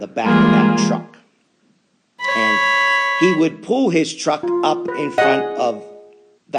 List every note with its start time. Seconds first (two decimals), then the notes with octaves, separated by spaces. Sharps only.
0.23 E3 G3 G#3 A#3 F4 G#4
2.21 C#5 B5
4.43 F4
4.88 B4
5.18 G#4 D#5 F#5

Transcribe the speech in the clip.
the back of that truck. And he would pull his truck up in front of the